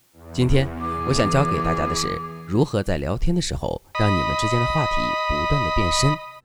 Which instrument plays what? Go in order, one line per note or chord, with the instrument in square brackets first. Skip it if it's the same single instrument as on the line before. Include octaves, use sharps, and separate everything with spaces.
[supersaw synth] E2
[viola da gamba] E3 G#4 [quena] D6
[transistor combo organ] D#5 B5